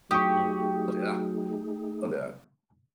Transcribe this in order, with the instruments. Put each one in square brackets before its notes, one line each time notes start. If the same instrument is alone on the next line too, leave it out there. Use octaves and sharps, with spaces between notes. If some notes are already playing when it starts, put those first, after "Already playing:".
[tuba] F#3 [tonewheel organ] A3 D#4 G#4 [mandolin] G4 [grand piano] C#6 D#6